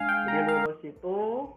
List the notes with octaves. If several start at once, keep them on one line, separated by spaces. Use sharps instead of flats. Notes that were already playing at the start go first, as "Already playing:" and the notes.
Already playing: G#3 D4 F5 G#5
G5
A#5
F5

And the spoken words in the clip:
Jadi lulus itu